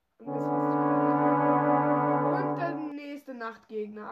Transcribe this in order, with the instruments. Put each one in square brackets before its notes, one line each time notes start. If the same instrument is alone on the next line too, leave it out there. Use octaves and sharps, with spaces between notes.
[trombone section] D3 B3 C#4